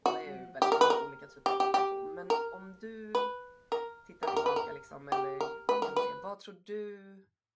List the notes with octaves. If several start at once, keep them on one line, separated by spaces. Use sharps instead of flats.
F#4
G4
A#4
B4
A#4
G4
G4
G4
A#4
B4
A#4
A#4
G4
A#4
B4
A#4
G4
A#4
B4
A#4
B4